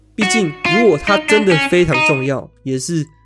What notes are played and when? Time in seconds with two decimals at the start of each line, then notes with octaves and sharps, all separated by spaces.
0.23 F#4
0.66 F4
1.08 D#4
1.30 D4
1.51 C#4
1.94 D#4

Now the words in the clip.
毕竟，如果她真的非常重要，也是